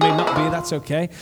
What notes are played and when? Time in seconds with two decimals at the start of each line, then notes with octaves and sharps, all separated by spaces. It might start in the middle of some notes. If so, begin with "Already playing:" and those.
0.01 G#4
0.10 D#3
0.19 F3
0.27 E4
0.36 F4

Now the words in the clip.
may not be, that's okay.